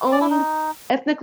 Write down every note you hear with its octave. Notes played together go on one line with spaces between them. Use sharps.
D5
E4
D#4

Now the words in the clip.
own ethnic